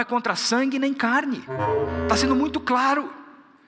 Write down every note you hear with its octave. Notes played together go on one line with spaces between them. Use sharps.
C3
G#2
F2
C#3
E2